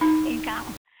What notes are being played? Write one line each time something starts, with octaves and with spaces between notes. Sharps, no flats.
D#4